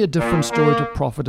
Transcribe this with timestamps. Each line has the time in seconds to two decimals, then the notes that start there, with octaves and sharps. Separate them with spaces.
0.18 A#2
0.50 A#3